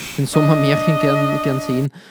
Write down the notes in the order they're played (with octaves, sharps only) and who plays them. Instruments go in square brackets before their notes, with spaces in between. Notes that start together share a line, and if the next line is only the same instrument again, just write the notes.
[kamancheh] D4 D#5